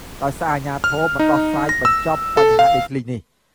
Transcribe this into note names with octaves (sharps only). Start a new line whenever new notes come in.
F6
D#4
A#6
E6
A4
F5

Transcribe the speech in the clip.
ដោយសារអាជ្ញាធរមិនដោះស្រាយបញ្ចប់បញ្ហាដីធ្លីនេះ